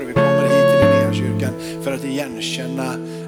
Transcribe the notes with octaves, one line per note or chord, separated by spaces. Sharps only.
C#3 F3 A3 C#5
C#5
G#2 F3 A3 D4